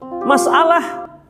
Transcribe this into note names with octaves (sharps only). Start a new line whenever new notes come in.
C4
F4
G4
F4